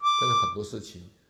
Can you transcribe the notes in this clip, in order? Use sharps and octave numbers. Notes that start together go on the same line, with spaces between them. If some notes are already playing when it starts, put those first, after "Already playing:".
D6